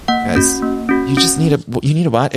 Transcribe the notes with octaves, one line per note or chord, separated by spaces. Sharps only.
A#3 F#5
C#4 F#4
A#3
C#4 F#4
C#4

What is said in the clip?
you guys. You just need a you need a what?